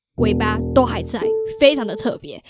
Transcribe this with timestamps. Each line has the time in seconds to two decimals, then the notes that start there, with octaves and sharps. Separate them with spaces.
0.18 E1
1.21 A4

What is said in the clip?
尾巴都还在，非常的特别。